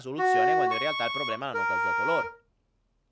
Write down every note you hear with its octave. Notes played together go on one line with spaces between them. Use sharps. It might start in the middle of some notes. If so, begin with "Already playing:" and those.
F#4
C#6
A#4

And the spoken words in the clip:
soluzione quando in realtà il problema l'hanno causato loro.